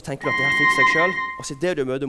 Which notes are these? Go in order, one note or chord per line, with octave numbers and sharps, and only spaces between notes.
C6 A#6